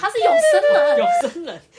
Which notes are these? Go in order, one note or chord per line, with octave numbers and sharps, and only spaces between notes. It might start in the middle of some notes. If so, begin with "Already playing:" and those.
F5
E5
D#5
D5
D5
F5